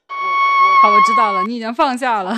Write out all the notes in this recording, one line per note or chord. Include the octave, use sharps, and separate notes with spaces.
C#6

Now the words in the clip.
我我好，我知道了，你已经放下了。